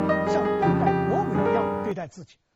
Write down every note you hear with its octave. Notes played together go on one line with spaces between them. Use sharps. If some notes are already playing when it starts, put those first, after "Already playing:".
Already playing: F2 D#3 G3
D#5
G#4
G#4
F2 C#3 F3 G4
G4
G2 G3 G#4
A#4
G#4